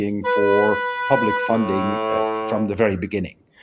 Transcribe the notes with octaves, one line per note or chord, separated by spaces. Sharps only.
B4
A2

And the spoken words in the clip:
lobbying for public funding uh, from the very beginning.